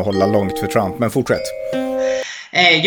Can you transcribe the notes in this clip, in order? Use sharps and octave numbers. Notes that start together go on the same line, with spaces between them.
D#4 A#4 G5
C5 C#5 D#5
C4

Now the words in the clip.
hålla långt för Trump. Men fortsätt. Eh,